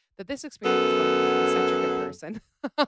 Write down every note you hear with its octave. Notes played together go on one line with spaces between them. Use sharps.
F#2 B3 A4